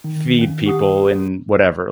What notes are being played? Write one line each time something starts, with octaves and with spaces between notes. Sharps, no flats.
D#3
C#4 F5
G4 F#5 D#6